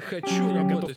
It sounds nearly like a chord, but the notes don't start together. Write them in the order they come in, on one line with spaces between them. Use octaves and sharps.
G4 C#4 F#3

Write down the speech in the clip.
хочу Я работать. готов